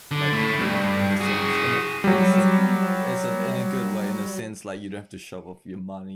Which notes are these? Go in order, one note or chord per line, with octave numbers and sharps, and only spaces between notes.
D3
A2 A3
B1 G2
F#4 G#4
F#3 G3